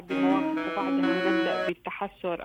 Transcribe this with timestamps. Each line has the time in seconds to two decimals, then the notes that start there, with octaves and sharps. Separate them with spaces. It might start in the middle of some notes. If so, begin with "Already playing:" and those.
0.10 D#3 C#4
0.29 C#4
0.33 D#4
0.56 E3
0.80 C#4
1.03 F#3 E4
1.14 F#4
1.24 E4
1.50 D#5